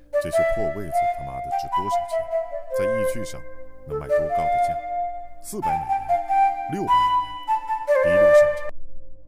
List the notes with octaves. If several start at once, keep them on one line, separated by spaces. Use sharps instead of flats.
D5
E5
F5
G5
B5
F5
E5
E5
D5
C5
A4
D5
F5
A5
G5
G5
F5
G5
B5
A5
A5
D5
C5
D5